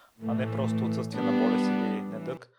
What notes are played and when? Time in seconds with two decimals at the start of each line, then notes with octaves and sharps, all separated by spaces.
0.20 A2 E3 A3
1.14 G3 B3 D4
2.07 E3